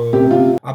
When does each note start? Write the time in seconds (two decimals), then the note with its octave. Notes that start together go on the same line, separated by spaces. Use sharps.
0.13 C3 G4
0.31 C3 F4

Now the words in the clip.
euh, à